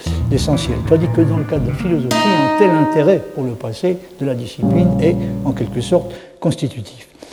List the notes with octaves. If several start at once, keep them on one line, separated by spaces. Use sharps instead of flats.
E2
A#1
D2
E3
D2
G#2
A#2
A2
D4
G1
C3
A#3
D#4
A#1 C#3 G3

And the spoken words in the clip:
d'essentiel. Tandis que dans le cas de la philosophie, un tel intérêt pour le passé de la discipline est en quelque sorte constitutif.